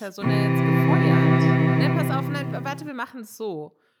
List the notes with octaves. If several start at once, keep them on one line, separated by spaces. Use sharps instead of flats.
C3 E3